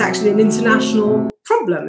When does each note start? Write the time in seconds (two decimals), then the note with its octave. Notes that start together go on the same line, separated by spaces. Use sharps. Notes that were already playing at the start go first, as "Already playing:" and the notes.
Already playing: C3 F#3
0.30 D#3 A3
0.68 C4
1.07 C3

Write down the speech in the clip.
actually an international problem.